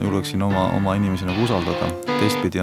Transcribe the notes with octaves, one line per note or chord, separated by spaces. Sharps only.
D3
A1 C#3 A6
D#3 E3
F4 C5
D3 A#3 B3 G#4 A#4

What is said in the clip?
julgeksin oma, oma inimesi nagu usaldada, teistpidi